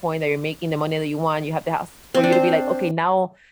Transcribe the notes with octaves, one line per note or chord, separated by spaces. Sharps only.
C4
D4
C5